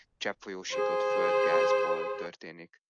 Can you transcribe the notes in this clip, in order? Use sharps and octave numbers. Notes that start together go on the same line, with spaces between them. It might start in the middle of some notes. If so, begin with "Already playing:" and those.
G#4 C5